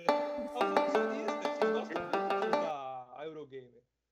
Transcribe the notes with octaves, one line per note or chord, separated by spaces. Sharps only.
D4
G3
D4
A3
D4
D4
A3
F3
G3
G3
A3
D4